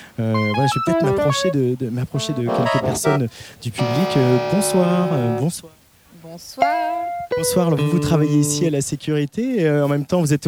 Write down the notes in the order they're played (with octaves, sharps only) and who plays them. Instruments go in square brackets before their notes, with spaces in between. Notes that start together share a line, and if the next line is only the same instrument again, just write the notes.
[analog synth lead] C6
G#5
E6
E4
G3
D4
C#5
[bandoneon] A3
F3 G3 A3 A#3 C4
C#5 D#5 E5 A#5 B5
D2 G#2 C3
F#3 G4 A#4 E5
[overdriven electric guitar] F#4 D5
[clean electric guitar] F5
B4
D3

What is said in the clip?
Voilà, je vais peut-être m'approcher de, m'approcher de quelques personnes du public. Bonsoir, bonsoir. Bonsoir. Bonsoir, vous, vous travaillez ici à la sécurité, et, euh, en même temps vous êtes